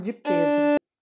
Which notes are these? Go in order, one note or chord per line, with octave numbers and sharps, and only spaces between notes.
D4